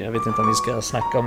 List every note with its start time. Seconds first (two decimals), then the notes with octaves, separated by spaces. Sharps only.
0.15 D6
0.29 D6
0.39 D6
0.44 C#6
1.01 A#5